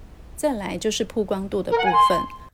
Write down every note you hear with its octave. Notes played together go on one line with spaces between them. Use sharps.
A#4
F#5
G#5
C6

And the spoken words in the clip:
再来就是曝光度的部分